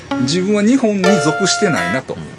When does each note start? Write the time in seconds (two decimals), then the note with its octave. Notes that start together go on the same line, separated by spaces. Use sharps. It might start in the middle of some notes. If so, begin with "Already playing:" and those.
0.11 C#4
1.04 A4 D5 F5 F#5
1.76 E4 F5 A#6